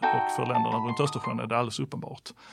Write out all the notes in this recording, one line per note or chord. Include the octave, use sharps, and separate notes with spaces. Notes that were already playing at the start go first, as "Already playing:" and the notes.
D#4 F#4 A4 G5
A5
B5
C6
D#6
C6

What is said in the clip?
Och för länderna runt Östersjön är det alldeles uppenbart